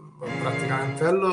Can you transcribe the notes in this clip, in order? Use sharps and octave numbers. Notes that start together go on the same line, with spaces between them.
E2 A#2 C#3 G#4 F5